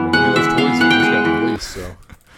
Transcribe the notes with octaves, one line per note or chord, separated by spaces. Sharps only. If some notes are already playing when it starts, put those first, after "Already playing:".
Already playing: E3 B3
G#3 F#5
E3 E5
B3 F5
E3 F#5
G5
G#3 F#5
E3